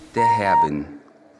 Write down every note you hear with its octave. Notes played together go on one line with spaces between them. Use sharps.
A#5